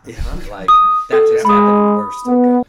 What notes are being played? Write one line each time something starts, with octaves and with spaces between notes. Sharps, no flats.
D#6
A4
G#3 B5 D#6
B3